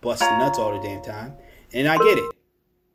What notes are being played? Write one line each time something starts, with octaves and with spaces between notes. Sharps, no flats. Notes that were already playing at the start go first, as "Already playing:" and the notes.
F4 C#5 A#5
A#4 C6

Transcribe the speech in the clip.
busting nuts all the damn time. And I get it.